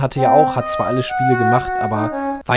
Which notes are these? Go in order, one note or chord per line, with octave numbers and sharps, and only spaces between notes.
C4
D#5
F#5
F#4
F#4
D#4
C#4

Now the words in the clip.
hatte ja auch, hat zwar alle Spiele gemacht, aber war